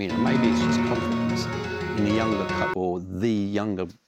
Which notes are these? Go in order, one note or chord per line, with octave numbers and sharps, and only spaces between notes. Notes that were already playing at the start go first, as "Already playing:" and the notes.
A#2 B4
F#3 C#5
D#5
A#2 C#5
B4
F#3 C#5
D#5
A#2 C#5
D#5
A#2 C#5
F#3 D#5
F#3 C#5
A#4
F#3
G#4
F#3 F#4
F#3 G#4
F#3 B4
C#5
F#3
C#5
F#3 D#5
F#3 C#5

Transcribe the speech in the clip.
You know, maybe it's just confidence in the younger co- or the younger